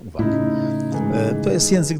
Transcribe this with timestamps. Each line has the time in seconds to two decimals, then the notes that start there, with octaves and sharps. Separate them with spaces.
0.19 A2 C#3 D#4 E4
0.92 G#2 E3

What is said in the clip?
uwag. To jest język